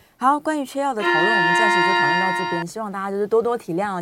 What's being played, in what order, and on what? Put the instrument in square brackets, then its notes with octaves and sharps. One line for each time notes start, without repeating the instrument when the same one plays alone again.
[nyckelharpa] F4 A#5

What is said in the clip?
好，关于缺药的讨论，我们暂时就讨论到这边，希望大家就是多多体谅。